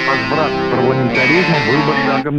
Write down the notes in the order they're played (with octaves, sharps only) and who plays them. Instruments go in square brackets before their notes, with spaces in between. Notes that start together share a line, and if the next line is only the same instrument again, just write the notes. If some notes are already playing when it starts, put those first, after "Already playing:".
Already playing: [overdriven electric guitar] C3 [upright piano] E3
[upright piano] G3
G2
E3
A#3
G3
[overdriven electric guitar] A#2
[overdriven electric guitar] B2 [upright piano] A3
[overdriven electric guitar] D3 [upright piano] F3
[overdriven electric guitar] D3 [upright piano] A3
[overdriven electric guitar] C#3 [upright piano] A3
[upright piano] C4
[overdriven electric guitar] C3